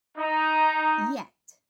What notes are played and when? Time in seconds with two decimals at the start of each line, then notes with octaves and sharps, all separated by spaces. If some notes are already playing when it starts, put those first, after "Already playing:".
0.17 D#4